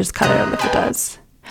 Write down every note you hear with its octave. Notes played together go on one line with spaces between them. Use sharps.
C3 D#5 A#5 D#6 F#6
B4 G5 G#5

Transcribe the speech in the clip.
just cut it out if it does.